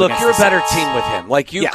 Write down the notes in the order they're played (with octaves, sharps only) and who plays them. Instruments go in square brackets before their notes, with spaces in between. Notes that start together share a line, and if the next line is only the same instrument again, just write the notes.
[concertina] A4 D#5 G#5 A#5 C#6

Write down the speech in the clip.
look, you're a better Saints. team with him. Like you Yes.